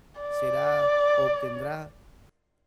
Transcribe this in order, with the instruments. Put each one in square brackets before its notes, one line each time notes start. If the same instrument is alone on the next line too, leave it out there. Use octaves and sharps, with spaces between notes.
[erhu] D5